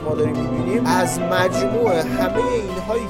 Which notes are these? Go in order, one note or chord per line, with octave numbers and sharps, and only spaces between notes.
B2
B2
B3
B2
B3
B2 A5
B2 F#5
B3 E5
B2 C#5
B3 E5
B2
B2 F#5
B3
C#4 E5
B2 B4